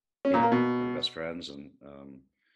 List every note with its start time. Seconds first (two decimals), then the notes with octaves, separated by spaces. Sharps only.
0.25 C#4
0.34 A#2
0.43 A#3
0.52 B2